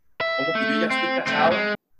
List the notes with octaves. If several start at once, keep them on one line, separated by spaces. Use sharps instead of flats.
E5
A3
C4
A3 C4
G#3